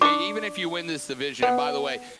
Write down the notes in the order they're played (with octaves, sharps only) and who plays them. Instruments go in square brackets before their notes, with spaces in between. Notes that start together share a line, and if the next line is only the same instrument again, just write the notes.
[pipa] D4 C#6 [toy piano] D6
[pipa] B3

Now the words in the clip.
Even if you win this division, and by the way,